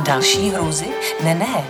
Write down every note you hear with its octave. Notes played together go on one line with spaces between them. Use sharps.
G4
A4